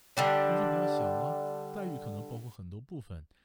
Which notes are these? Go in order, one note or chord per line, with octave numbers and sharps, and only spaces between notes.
D3 G3 D4